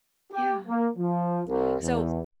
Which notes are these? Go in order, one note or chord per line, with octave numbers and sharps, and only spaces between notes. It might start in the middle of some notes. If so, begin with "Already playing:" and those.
G4
A#3
F3
C2
E2